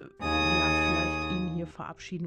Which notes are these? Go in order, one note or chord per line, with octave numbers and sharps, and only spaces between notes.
D#2 G#4 D#6